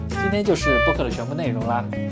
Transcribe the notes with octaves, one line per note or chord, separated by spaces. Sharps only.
G4
D5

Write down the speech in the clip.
今天就是播客的全部内容啦。